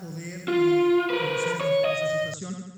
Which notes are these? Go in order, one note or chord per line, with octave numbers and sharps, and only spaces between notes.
F4
A#4 B4
C#5
D#5